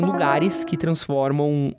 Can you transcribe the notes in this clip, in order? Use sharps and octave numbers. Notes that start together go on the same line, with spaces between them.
C#4
F4
E4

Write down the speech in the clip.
lugares que transformam